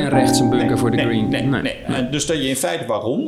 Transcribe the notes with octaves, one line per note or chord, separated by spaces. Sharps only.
B2 A#3 C#4 D#4 F#4 G5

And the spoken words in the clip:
en rechts een bunker Nee, voor de nee, green. Nee, nee, En dus dat je in feite waarom?